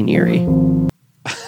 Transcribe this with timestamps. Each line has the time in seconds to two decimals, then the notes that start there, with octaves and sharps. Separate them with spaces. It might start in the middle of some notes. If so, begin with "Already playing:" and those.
0.15 F3
0.47 G#1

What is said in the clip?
in Erie?